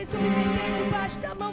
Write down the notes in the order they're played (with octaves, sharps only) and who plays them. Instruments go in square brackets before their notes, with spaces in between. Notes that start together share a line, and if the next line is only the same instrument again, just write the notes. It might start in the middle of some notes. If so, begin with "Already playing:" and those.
[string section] G3 G#3 C4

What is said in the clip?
e submeter debaixo da mão